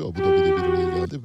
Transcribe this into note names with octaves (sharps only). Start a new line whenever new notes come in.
G4
F#4